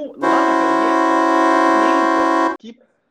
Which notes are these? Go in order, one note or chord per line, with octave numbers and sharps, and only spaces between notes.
C#4 E4 F#4 C5